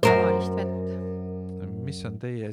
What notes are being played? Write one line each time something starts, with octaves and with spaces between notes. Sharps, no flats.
F#2 A#4 C5